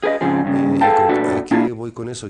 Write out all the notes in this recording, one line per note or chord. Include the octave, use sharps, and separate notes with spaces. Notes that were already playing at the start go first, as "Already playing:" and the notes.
G#4 B4 D#5
G#2 C#3 F3 C4 G#4
G2 C#3
G#4 A4 B4 F5 G5 A5
A#2 A3 D4 F#4 A4 B4
A#3 D4 E4 F4 G#4